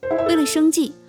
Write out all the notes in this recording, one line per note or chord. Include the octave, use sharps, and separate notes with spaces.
C5
E4
E5
A4